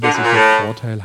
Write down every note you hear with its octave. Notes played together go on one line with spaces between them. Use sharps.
D3
F#2
A#2
A2